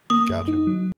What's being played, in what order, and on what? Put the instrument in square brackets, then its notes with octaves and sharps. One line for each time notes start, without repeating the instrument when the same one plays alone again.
[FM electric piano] A#3 [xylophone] D#6
[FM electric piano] F#2
D#4
F#3